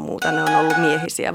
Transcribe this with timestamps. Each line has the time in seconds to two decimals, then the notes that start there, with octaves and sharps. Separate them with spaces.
0.22 F#5
0.47 G#5
0.70 F#5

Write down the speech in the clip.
muuta ne on ollut miehisiä.